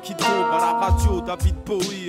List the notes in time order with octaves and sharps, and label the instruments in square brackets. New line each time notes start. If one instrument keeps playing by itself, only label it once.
[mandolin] A#3 A#5 E6